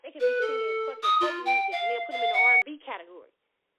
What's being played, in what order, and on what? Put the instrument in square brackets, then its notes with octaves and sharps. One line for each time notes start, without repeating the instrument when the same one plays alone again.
[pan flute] B4
A4
D#6
F4
G5
F5
F5
F#5